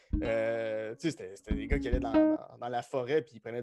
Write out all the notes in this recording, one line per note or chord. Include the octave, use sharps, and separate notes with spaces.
D#4
C#4
C#4
C#4
C#4
D#4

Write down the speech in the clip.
Euh, tu sais, c'était des gars qui allaient dans, dans, la forêt, puis ils prenaient